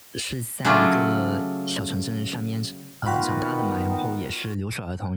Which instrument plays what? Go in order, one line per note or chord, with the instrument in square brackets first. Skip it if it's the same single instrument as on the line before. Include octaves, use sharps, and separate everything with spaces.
[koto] C#3 F#3 A3 D4 F4
[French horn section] D#3 B3 [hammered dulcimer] F4 F#4 F5 [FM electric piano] G5 B5